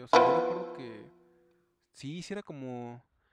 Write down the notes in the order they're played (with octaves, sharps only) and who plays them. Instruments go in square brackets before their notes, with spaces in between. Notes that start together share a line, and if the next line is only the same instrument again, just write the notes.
[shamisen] F3 B3 E4